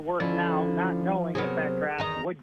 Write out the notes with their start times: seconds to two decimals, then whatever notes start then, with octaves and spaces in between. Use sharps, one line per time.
0.20 D#2 D3 F3 C#4 E4 D5
1.35 C3 F#3 B3 G#4 A#4
1.98 E2 D#3 D#5 A#5